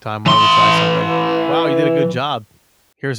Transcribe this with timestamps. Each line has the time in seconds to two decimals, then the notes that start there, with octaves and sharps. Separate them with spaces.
0.26 E3 C6